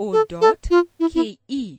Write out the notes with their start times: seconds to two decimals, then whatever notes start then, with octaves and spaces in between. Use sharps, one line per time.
0.13 A4
0.41 A4
0.70 F4
1.00 E4
1.15 E4